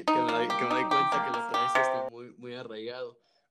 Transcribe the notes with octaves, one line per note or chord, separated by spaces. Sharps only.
D#4
A#3
G4
D#4
G4
A#3
A#3
G4
C3